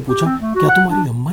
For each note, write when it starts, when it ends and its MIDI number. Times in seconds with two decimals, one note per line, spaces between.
0.07 0.21 67
0.25 0.34 60
0.40 0.54 57
0.55 0.67 66
0.68 0.83 78
0.89 1.02 62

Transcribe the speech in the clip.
पूछा, क्या तुम्हारी अम्मा